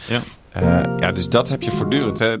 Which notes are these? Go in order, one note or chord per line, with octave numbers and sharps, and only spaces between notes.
C3 F3 A#3 A#4
F4
D#3 G#3 F#4
F#4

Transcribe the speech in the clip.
Ja. Ja, dus dat heb je voortdurend. Hè.